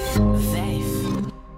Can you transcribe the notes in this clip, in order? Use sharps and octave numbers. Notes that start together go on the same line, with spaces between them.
G#2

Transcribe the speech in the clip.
5.